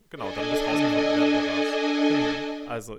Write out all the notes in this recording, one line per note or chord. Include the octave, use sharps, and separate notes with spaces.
D4 A4 D#5 G#5